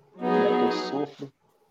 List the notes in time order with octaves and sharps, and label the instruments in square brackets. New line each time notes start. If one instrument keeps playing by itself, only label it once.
[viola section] F#3 D#4 G#4 [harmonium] B3
[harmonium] B3